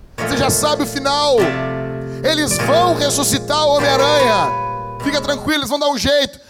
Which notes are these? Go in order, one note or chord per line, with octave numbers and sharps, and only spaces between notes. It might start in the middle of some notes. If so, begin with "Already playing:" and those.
A#2 F3 A3 C#5 D#5
C3 F3 A3 D5 E5
D5
A#2 F3 G#3 C#5 D#5
A#2 G3 A#3 C5 D5
B4 C#5
B4 C#5
B2 G#3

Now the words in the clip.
Você já sabe o final. Eles vão ressuscitar o Homem-Aranha. Fica tranquilo, eles vão dar um jeito.